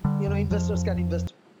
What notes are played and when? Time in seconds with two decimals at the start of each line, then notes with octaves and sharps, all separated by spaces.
0.05 D3 G3
0.28 F2
0.51 F2 F3
0.74 F2
0.97 F2